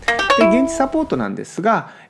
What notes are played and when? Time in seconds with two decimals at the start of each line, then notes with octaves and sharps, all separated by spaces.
0.08 A#3
0.19 G4
0.30 C#5
0.41 E4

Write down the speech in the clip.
で現地サポートなんですが